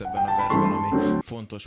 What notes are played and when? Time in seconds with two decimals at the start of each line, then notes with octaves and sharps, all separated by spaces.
0.05 F#5
0.17 G5
0.28 A5
0.39 B5
0.50 G2 E3 A3 C4 A5 C6
0.92 D2 D3 F#3 C4